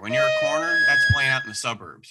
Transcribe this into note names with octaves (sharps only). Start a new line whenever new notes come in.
D#5
G#6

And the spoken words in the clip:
When you're a corner, that's playing out in the suburbs.